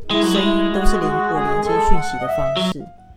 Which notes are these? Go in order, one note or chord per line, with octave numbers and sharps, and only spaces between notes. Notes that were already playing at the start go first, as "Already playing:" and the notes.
G#3 E4
F#3
G#3
E4
F#4
F#4
G#4
A4
F#5
D#5
E5
F#3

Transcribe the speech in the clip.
声音都是连我连接讯息的方式，